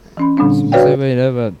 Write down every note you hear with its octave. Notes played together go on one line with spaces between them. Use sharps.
E3 C#4 B5
A#2 D3 G3 C4 D4
F#4 B4 C#5 D5 F5 G5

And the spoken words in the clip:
什么 Seven Eleven？